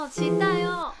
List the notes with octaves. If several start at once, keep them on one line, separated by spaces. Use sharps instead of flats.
E3 F3 G#4